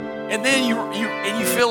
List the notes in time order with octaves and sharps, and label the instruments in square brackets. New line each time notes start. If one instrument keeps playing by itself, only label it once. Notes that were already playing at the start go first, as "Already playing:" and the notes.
Already playing: [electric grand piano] D3 A3 D4 G4 [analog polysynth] C5 E5
[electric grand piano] D3 A3 D4 G4
[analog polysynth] B4 D5
[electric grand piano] B2 F#3 B3 [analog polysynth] C5 E5